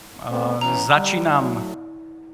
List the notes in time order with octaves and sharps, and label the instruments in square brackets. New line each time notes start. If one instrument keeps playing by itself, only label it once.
[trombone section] A3 B3 C4
[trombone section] E3 B3 C#4 [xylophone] A#5
[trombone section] G3
F#3 A3